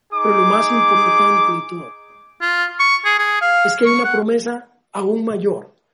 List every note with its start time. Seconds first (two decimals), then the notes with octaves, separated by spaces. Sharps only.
0.13 D#4 G#4 D6
2.41 F4
2.80 C#6
3.05 G#4
3.19 G#4
3.42 F5
3.86 C#6
4.04 F#5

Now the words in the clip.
Pero lo más importante de todo es que hay una promesa aún mayor,